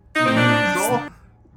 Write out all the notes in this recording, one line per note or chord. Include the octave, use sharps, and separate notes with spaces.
D#4
C4
D4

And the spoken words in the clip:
Mm, Co?